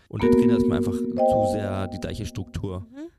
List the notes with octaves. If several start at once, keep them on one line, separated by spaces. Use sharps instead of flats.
A#3 B3 F#4 A#4
C5 D#5 G5